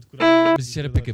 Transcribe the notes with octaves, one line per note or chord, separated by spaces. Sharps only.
E4